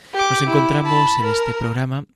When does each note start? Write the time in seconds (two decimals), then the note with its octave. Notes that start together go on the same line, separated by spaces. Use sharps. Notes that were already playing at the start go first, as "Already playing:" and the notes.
0.14 G4 D6
0.47 E4
0.86 A5 B5
1.22 A#4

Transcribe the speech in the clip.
Nos encontramos en este programa